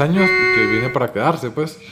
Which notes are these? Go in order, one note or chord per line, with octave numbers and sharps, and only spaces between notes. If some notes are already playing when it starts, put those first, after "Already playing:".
F#4 C7